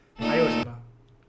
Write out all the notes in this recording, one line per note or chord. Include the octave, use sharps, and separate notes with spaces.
A#2 A3 D#4 A4